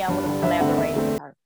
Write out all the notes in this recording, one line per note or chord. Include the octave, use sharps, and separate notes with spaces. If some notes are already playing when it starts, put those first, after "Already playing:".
Already playing: A5
G2
D3 G3
G2 E5
D3 A3 C4 F#5
E2 E5
D3 A3 C4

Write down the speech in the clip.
I would have collaborated with her